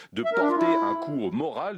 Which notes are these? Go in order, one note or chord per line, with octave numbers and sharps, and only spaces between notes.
E5
A#4
D4
F4
E4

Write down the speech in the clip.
de porter un coup au moral